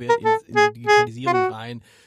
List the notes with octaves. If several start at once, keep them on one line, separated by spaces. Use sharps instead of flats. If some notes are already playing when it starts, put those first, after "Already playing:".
A#4
A4
G#4
G#4
F4
F#4